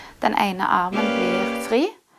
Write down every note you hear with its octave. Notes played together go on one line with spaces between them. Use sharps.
A#3 C#4 G4 B4 D5 F5